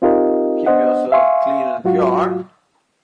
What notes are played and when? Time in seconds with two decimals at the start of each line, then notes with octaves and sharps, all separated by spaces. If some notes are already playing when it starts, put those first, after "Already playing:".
0.02 C4 D#4 F4 G4 A#4 D#5
0.66 B3 D4 C5 D#5 F#5
1.12 E5 F5 G#5 C6 C#6
1.84 G#2 F#3 F4 F#4